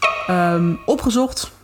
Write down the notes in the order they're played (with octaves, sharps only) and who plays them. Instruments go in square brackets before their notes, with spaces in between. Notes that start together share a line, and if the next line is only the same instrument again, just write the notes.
[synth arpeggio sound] D#5 E5 C#6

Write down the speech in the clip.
um, opgezocht.